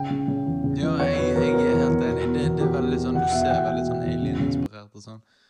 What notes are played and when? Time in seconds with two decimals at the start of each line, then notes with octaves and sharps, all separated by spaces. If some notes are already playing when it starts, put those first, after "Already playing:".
Already playing: C#3 G5
0.10 C#3
0.28 C#3
0.46 E2
0.64 C#3
0.83 E3
1.00 E2 C#5
1.18 B2 B4
1.36 E2 A#4
1.53 B2 A#4
1.72 E2
1.90 E2
2.07 B2
2.25 B2
2.43 E2
2.61 E2 G4
2.79 B2
2.97 B2
3.15 E2 F#5
3.32 B2 E5
3.42 F#5
3.51 E2 G5
3.68 B2 G5
3.86 B2
4.04 E2
4.22 C#3
4.40 C#3